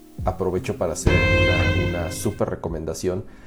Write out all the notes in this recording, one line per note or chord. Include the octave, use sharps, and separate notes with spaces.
G1 F2 D#3 C5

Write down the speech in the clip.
aprovecho para hacer una, una super recomendación.